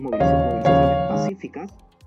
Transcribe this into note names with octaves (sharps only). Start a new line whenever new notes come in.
D#5
D#2 C#3 F3 C#5 F5
D#2 C#3 F3 C#5 F5
D#3 G#3